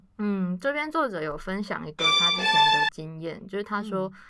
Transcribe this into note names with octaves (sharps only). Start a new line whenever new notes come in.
D6
A5